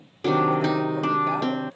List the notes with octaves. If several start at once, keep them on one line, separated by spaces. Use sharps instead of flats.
C3 D#3 F#3 D4
D#4
D4
C4